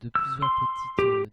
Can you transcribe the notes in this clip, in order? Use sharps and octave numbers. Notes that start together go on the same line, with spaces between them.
E6
C6
G4